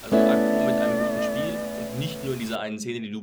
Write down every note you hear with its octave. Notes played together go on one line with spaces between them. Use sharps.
A3 B3 C#4 E4 D5